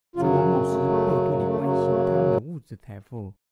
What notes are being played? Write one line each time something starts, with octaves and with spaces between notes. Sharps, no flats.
F#2 C#3 F#3 F4
C#4
C4
A3
A3
F#3
A3
F#2 C#3 F#3 A#3
A#3
A3
A#3
A#3